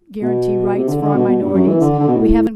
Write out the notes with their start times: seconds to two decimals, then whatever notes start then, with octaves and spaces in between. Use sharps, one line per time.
0.22 B2
0.75 C3
0.88 D3
1.02 D3
1.15 B2
1.28 B2
1.42 G2
1.54 F#2
1.68 E3
1.81 D3
1.99 D3
2.08 B2
2.16 A2